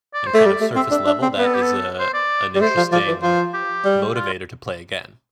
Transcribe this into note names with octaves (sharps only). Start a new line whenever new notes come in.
D5
C5
A3
D5
G3
A3
C4 E5
D4
D4
C4
B3 B4
A4
G4
A4
C5
D5
G3
A3 C5
F3
F3 D5
E3
F3 C5
G4
G3
F4